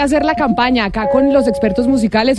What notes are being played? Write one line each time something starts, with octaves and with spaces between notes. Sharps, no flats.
F5
C#5 G#5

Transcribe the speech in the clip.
hacer la campaña acá con los expertos musicales